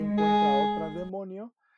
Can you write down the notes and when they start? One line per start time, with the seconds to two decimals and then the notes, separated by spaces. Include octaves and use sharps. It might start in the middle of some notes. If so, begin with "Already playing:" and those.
Already playing: G#3
0.18 G#4